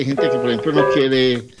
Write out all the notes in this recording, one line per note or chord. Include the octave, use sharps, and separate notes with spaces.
G#4 B4 E5
G4 C5 C#5 B5